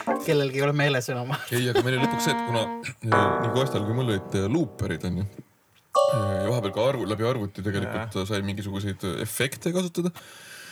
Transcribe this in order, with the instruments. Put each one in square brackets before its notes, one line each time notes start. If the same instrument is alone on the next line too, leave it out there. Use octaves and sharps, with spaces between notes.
[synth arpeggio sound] A#3 C#4 D4 G4 C5 C#5
[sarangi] A#3
[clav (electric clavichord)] C2 B2 E3
[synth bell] C#5 D5 F5 G5 C#6 D6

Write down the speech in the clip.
kellelgi ei ole meeles enam. ei, aga meil oli lõpuks see, et kuna äh, nii Kostal kui mul olid äh, luuperid onju. ja vahepeal ka arvu, läbi arvuti tegelikult Jaa. sai mingisuguseid äh, efekte kasutada.